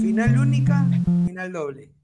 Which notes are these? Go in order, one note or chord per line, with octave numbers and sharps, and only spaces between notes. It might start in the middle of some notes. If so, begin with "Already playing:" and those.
Already playing: A3
C3
F3
F3